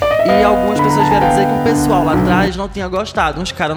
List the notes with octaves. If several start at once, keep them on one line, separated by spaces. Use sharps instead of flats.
D5
D#5
E5
B3 D#5 F5
D3 B5
A#5
A5
G#5
B3 F5 G5
D3
B1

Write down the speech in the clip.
E algumas pessoas vieram dizer que um pessoal lá atrás não tinha gostado, uns caras